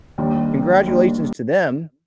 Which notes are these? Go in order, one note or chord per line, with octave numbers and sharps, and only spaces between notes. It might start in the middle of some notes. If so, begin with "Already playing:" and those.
D#2 D#3 G3 D4
D#2 D#3 G3 D4